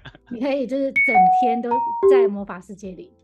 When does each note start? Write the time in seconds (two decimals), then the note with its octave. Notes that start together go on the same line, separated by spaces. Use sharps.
0.96 C#7
1.15 F#5
1.71 A#5
2.03 G4